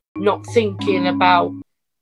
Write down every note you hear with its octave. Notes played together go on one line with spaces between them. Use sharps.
G#2 D#4
G#2
G#3 C#4
D#4
C#4
G#2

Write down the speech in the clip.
not thinking about